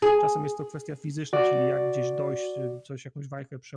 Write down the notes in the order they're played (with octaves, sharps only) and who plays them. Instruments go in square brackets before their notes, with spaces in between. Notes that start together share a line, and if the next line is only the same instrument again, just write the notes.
[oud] G#4
[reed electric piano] F#4 D5